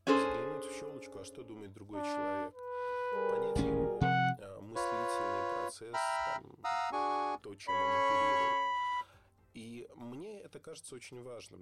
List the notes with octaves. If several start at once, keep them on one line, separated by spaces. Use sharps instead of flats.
C#4 D4 G#4 A4 C5
D4
B4
G3 G#4 A#4
D#1 A1 C#4
C3 F3 F#5
F4 B4 C#5
E5 G5 A#5 B5 F6
F5 F#5 A#5 D#6 E6
D4 F#4 G#4 G#5 C#6
C#4 A4 C#5 B5